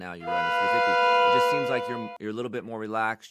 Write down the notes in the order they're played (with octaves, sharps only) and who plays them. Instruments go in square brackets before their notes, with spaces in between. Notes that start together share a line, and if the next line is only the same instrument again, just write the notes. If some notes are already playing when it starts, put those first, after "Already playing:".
[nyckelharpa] B4 F5